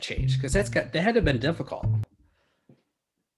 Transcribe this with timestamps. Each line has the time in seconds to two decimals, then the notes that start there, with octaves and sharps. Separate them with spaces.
0.18 C3
0.52 A#2
1.23 A2
1.83 A2